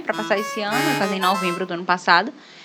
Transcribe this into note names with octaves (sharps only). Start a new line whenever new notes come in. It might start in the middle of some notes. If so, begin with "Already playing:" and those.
E3
C#5
D3 D#4 G#4
G#3
C5 A5
C5 E5